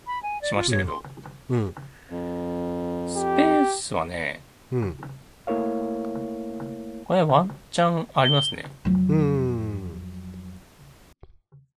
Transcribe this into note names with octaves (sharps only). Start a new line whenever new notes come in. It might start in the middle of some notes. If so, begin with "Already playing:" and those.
B5
G#5
D5
F4
C#5
C6
F2
G4
A3 A#3 E4 A#4 C#5 F5
G7
F2 F#3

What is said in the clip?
しましたけど、うん。スペースはね、うん。これワンチャンありますね。うーん。